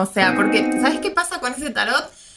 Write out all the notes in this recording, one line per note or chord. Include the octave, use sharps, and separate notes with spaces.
B3 C4 D#4 F#4 G#4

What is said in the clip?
O sea, porque, ¿sabes qué pasa con ese tarot?